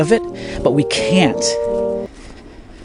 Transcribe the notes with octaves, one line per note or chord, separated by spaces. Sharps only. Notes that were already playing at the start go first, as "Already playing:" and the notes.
Already playing: F4
A#2 G3 C#4
G4 A#4
F2 D3 A3 A4 C#5
A#4 D5
A2 G3 A#3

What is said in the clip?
of it, but we can't.